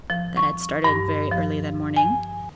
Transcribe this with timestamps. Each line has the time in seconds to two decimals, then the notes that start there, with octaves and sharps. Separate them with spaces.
0.10 F3
0.37 C#6
0.84 G2
1.32 F3
1.96 G#5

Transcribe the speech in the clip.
that had started very early that morning,